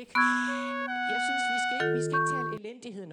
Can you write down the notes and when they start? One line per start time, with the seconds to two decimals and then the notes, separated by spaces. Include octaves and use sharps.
0.15 B3 C#6 E6 F#6 G#6
0.49 C#5
0.88 F#5
1.80 D#3 F4 A4
2.13 C#6 G6